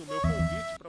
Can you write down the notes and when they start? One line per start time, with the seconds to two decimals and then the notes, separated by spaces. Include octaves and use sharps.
0.08 C#5
0.24 E2 E5
0.39 E2